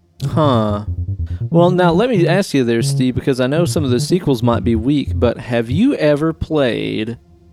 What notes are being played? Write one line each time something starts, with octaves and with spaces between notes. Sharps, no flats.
C#3
A#2
A#2
A2
G2
F2
F2
G2
E2
F2
A#2
E3
C#3
D3
F3
E3
F3
D3
C#3
D3
A#2
G2
A2
D3
E3
C#3
A#2
G2
F2
E2
F2
G2